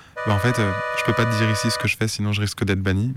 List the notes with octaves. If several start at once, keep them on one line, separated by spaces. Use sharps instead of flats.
B4 D5 D#5